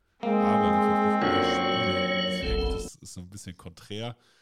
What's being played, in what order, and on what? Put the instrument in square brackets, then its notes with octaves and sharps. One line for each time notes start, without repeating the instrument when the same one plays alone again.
[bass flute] G#3 [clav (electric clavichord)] A#3 [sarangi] C4
[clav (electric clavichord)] F#2 A#2 D3 [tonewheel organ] F#3 C#5 [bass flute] F#4
[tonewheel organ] F#1 B1 C4 [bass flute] A4